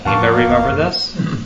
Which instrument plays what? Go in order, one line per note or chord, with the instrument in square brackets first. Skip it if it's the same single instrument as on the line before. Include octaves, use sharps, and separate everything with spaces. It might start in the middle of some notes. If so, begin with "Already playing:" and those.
[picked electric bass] E2 A2 F3 [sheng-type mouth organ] A#3 F5 [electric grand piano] F#5 A5 C#6
[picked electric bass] F1 A#1 C3
A#1 F#2 A#3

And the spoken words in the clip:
Anybody remember this?